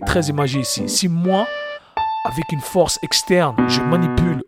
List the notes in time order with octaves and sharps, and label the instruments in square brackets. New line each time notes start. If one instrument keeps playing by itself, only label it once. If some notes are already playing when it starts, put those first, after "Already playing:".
[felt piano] G2 F5 G5
A6 C7
C#5 D5 C#6
G3 G#3 A#3 B3 D4 G#4
[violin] D5
[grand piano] A5
B2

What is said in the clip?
très imagé ici. Si moi, avec une force externe, je manipule